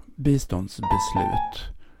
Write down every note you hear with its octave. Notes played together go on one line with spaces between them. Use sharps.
A#5
A5 B5
G5 A5
G#5